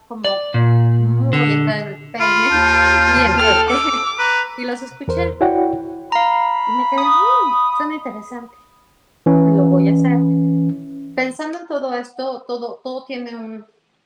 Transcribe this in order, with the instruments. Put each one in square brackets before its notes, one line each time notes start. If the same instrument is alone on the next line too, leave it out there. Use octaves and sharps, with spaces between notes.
[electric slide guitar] D5
A#2
D3
[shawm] F4 [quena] B5
[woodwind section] D#2 A5 [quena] G6
[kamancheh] A4 F6 [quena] G5
[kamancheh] D6 [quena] E6
[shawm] B4 [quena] A#5
[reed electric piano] E2 A#4 C5
E4 F#4 C#5 D5 F#5 G5
[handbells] F5 A#5 [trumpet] B5
[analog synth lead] D#6
[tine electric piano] E3 C#4